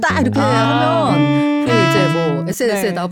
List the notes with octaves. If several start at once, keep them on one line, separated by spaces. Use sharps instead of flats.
F#2
G#2
A2
B2 C#4
C#3 D4
B2 E4
C#3
D3
E3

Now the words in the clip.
딱 이렇게 아. 하면 그 이제 뭐 SNS에다가 네.